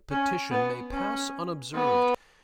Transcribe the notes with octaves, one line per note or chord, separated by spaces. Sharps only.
C#4
B3
C#4
B3